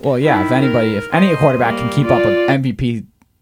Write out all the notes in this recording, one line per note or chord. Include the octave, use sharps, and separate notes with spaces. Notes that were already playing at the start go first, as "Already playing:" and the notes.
D#3 E4
A#4
C5 D#5
G3 A#3
F4 D5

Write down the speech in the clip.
Well, yeah, if anybody, if any quarterback can keep up a MVP